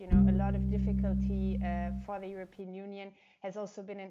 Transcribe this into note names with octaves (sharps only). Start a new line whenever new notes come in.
C2 G3